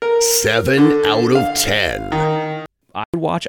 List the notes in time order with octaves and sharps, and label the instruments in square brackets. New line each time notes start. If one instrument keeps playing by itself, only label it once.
[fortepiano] A#4
D3
F5
D#3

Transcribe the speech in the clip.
7 out of 10. I would watch.